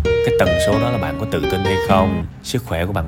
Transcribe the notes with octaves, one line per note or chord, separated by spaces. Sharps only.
A#4
D#5
C#4
G4
A#4
G#3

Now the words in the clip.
cái tần số đó là bạn có tự tin hay không, sức khỏe của bạn